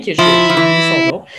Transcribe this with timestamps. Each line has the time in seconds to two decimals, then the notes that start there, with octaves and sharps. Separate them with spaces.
0.18 F3 E4
0.50 F3
0.57 E3